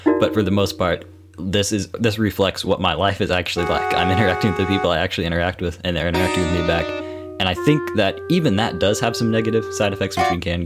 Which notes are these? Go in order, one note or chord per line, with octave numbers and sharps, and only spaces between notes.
D#4 E4 F#4 A#4 D5
F#4 G#4 F#5
D4 D#4 F#4
F4
G4
F4 F#4 D5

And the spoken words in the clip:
But for the most part, this is this reflects what my life is actually like. I'm interacting with the people I actually interact with, and they're interacting with me back. And I think that even that does have some negative side effects, which we can